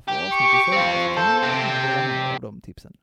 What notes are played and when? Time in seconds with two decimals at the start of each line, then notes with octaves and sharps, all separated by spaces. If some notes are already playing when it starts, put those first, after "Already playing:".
0.08 G4
0.32 C#6
0.72 C4 F4
1.17 A4 C5
1.43 C3 G4 G5